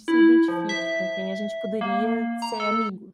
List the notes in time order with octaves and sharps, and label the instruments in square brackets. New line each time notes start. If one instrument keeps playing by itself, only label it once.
[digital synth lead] E4
F3
E5
A#3
A#5
A4